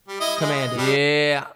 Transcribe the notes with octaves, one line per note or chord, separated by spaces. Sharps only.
G3
E4 D#5
G#3
D#5
G3 D4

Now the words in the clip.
Commanders. Yeah.